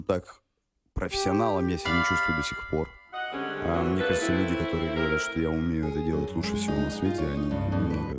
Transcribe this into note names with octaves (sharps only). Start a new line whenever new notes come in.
G4
D5 F5 B5
D#5 F#5
D3 G3 G#3 C4 C#4
A#2 E3 F#3 F#4
G#3 A#3 A4 B4
A3 C4 E4
A#4
G#4
F#2
G#3
D#4
B3
F4
C#5
D#4
G2
F2
B4